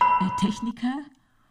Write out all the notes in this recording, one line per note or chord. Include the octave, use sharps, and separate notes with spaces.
B5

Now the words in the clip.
äh, Techniker.